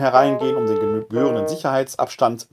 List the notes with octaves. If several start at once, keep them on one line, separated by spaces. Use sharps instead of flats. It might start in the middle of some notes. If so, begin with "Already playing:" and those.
G#3
A4
D#3